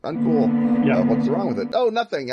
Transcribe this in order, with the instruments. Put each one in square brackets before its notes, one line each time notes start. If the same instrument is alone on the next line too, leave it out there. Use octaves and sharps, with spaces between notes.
[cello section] D3 A#3 B3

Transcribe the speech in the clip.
Uncool. Yeah. Uh, what's wrong with it? Oh, nothing.